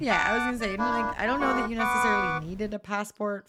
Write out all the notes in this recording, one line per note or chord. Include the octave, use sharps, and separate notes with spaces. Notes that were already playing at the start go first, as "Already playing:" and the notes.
F#5 A5 D6
D5
A#3 D4 E4
E4
G#3 A#3 F#4 C#6
B3 B4 C#6 D6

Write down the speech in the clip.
Yeah, I was gonna say, like, I don't know that you necessarily needed a passport